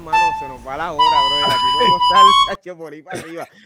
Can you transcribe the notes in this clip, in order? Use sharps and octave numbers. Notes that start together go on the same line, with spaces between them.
A5
B5
A#5
B5
B5
C6
C#6